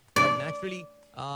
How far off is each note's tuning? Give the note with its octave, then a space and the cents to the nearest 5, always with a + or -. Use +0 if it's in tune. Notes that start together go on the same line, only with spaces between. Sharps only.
D5 -15